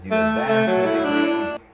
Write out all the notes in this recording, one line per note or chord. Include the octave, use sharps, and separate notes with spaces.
A3
A3
F#3
E4
D4